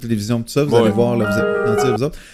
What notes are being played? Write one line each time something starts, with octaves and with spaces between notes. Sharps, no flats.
G3
D#5 F6
G#3 G#4 A#4
G4
F#5 D#6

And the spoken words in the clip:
télévision, tout ça. Vous Ouais. allez voir, là, vous allez sentir vous autres.